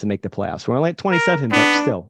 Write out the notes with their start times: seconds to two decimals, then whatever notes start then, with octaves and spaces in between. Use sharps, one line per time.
1.11 A#4
1.52 B3 D4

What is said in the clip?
to make the playoffs. We're only at 27, but still